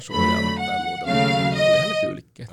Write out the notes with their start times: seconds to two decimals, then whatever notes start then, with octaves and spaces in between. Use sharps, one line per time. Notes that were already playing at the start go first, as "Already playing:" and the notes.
0.12 F2 D3 F#3 A3 B5
0.59 F#5
1.07 D#2 C#3 F#3 A3 F5
1.54 D#5